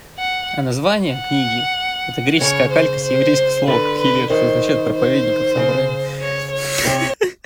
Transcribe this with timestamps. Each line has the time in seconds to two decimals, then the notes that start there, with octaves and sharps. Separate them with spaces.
0.18 F#5
1.13 F#5
2.40 C#3 C#5
2.72 C5
3.04 C5
3.67 D3 B4
3.99 B4
4.30 D#3 C5
4.94 C5
5.57 C#3
6.21 C#5
6.52 C#5
6.85 C3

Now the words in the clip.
А название книги это греческая калька с еврейского слова «хилер», что означает проповедников собраний.